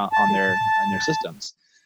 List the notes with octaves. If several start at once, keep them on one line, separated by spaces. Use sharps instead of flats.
A5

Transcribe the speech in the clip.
uh, on their on their systems.